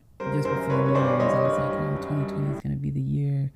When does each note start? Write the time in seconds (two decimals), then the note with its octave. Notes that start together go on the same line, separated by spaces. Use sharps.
0.20 G3 A#4 C5
0.45 F#2 A#4 C5
0.70 G3 B4 C#5
0.86 C#5
0.95 G2 C5 D5
1.20 G3 C#5 D#5
1.45 G2
1.70 G3
1.95 F#2
2.20 G3
2.45 A2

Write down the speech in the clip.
just before new year's i was like oh 2020 is going to be the year